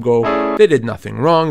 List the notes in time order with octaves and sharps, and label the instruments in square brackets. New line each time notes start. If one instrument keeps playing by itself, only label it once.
[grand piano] A3 C#4 E4 G#4 D5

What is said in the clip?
go. They did nothing wrong.